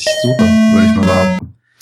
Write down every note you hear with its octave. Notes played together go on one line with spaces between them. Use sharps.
D#5
A3
F#3